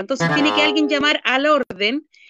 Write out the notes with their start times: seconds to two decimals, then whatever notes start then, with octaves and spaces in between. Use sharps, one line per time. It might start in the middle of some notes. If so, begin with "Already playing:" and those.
0.20 E3
0.29 D3
0.38 G#2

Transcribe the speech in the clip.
Entonces, tiene que alguien llamar al orden,